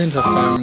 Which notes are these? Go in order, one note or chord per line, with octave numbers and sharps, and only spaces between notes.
D#6
G#2 F3 G#3 C6 D6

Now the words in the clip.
hinterfragen